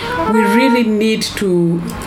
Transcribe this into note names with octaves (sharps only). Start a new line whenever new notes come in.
A#4
B4
E4
A4
A#4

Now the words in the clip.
We really need to